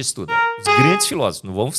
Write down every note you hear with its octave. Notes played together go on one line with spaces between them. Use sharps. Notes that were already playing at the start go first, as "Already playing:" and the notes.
A#4
G#4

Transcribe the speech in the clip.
estuda. Os grandes filósofos. Não vamos